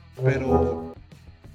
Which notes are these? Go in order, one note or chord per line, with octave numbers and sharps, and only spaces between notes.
C3
E2
E2